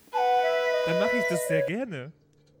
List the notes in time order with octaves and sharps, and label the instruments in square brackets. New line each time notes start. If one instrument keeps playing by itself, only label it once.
[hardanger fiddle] B4 [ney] A5
[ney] F#5
E5
D#5
E5
D#5
C#5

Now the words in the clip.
Dann mache ich das sehr gerne.